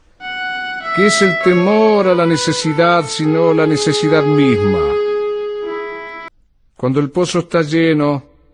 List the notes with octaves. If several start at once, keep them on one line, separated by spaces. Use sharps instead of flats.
F#5
E5
C#5
B4
A4
G#4
E4